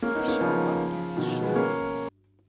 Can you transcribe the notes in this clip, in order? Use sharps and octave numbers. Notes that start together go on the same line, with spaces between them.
A#3 C#4
B3 D#4
A#3 C#4
C#3 F3
B2 D#3
G#3 B3
A#3 C#4